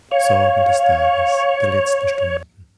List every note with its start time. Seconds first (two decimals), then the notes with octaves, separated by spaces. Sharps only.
0.12 C#5 F5